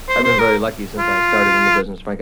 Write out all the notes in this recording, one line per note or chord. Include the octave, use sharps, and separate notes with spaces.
C5
C5
A#4
F4